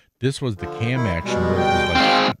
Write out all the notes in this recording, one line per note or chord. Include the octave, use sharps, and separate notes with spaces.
D3 F3
D#3 E4
B2 G3 G#3
G5
G#3 C4 F5